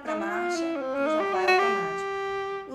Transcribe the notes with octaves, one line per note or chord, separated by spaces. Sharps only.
D#4
E4
F4
E4
C#4
C4
C#4
D#4
G4
F#4
F#4
G4